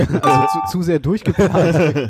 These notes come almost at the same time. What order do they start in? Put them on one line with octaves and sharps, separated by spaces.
D6 G5 A5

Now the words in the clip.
also zu, zu sehr durchgeplant.